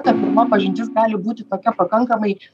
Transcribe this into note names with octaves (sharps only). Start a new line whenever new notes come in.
A3 B3 C#4 F4